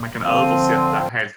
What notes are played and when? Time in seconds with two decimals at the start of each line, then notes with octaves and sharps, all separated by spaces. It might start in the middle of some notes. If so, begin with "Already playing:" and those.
0.24 D3 F3 C4 F4 F5 D#7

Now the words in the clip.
man kan översätta helt,